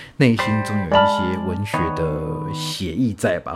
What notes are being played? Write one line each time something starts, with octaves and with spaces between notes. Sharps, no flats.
G3 C5
G#3 D5 A5 B5 F6
D#3 B3 C#5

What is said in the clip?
内心总有一些文学的写意在吧？